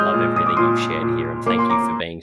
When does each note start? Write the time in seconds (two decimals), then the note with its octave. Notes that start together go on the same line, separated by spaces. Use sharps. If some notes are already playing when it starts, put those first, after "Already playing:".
Already playing: G#3 D#6 F6 G6
0.14 A#2
0.36 D#6
0.46 D6
0.57 A#2 C6 D#6
1.02 A#2
1.46 A#3 D6
1.59 C6
1.70 A#5 D6